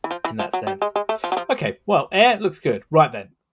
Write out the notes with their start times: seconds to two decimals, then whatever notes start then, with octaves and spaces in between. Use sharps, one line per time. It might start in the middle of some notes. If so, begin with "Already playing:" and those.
0.04 E3
0.11 F3
0.25 E3
0.39 F3
0.53 F#3
0.67 G3
0.82 G#3
0.96 G#3
1.09 A3
1.24 F3
1.32 F#3
1.37 F3